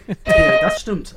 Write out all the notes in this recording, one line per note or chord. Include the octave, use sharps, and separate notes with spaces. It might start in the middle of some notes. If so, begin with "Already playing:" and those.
D#5